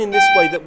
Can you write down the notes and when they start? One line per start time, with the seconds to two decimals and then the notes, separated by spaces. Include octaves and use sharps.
0.14 G5